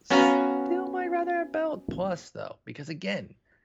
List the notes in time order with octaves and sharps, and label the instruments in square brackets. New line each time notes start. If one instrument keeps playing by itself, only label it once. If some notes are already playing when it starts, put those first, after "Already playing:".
[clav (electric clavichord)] B3 C#4 F#4 B4 F5 A#5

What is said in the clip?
still might rather have Belt plus though, because again,